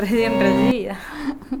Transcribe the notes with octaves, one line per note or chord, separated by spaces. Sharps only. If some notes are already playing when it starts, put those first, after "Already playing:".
C3 G3 A#4 C#5